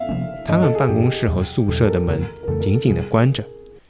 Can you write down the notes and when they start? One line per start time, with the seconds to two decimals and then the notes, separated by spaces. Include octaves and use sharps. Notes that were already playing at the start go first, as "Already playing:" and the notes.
Already playing: E5 F5
0.09 C3 F3 A#3 C#4
0.49 G2 E3 A3 D4 D#5
0.62 A4
0.75 G#4
0.89 G2 E3 A3 D4 G4
1.28 E2 B2 F#3
1.68 E2 B2 F#3 A4
1.84 A4
1.88 A#4
2.08 F2 C#3 E3 A3 A#4
2.43 A#4
2.48 F2 C#3 E3 A3 A4
2.60 A#4
2.75 A4
2.88 B2 G3 G#4